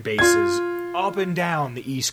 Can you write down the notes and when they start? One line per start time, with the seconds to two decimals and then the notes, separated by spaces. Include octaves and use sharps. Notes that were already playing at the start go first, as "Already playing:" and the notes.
0.19 F4 G#6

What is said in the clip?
bases up and down the East